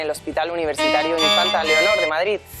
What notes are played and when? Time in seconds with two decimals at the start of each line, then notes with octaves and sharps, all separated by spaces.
0.78 D#4
1.18 G#3 D6
1.64 D#5 C6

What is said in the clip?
el Hospital Universitario Infanta Leonor de Madrid.